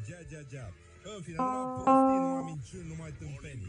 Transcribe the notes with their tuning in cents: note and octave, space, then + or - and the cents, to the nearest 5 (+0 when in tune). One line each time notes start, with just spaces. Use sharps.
C4 -40
C4 +25